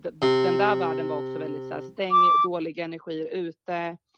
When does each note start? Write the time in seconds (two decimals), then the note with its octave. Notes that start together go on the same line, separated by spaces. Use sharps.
0.22 C3
2.11 D6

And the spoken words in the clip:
den där världen var också väldigt så här, stäng dåliga energier ute.